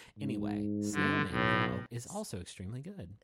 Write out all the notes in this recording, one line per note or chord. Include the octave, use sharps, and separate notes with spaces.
G#2
G2 D3
B1 A2